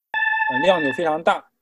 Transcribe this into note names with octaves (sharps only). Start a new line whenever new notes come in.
A5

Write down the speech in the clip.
呃量就非常大。